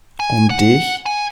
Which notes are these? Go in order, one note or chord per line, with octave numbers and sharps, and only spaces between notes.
G#5
F#5
G#5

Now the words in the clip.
um dich,